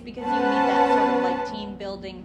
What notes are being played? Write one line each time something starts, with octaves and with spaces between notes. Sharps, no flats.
B3 C#4 B4 C5 F#5 A5